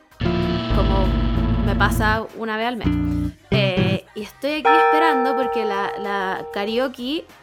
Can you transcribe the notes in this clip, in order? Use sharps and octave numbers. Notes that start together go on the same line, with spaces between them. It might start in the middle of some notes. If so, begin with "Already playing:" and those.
D1 A#2 F3 E4
G#1 D2
E2 A2
A#1 F2 D4
C3 G3
G#2 B2 E3 G3
A#4 G5 A#5 E6 A6